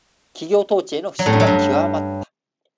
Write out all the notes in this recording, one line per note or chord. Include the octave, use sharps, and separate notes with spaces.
F#3
A2
G2
F#3
G2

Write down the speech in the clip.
企業統治への不信が極まった。